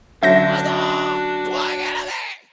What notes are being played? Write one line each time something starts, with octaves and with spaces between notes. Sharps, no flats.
D3 F#3 C#4 D4 F#4 E5 G6 A#6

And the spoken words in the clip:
அதோ போகிறது!